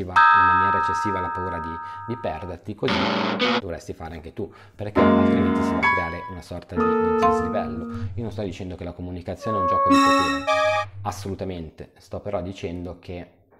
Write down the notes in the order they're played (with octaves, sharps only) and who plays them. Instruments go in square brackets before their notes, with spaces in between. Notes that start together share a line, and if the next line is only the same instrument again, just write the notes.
[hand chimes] A#5 D#6 E6 G6 G#6
[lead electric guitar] A2 G3
A#2 B3
[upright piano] F#2 G#3 A#3
B5 C#6 G#6 C#7
[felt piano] A#3 D#6 [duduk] A4
[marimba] F5 C6
[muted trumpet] C#5
[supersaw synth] C#4 E6 A#6
D#5 G#5 D6